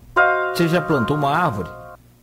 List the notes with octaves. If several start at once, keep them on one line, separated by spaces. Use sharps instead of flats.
F#4 C5 D#5 F5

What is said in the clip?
Você já plantou uma árvore?